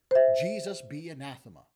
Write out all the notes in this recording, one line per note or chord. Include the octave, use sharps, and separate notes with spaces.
C5 E5